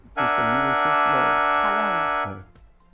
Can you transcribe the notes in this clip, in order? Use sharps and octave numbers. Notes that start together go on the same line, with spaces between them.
D4 A#4 E5 F#5 G#5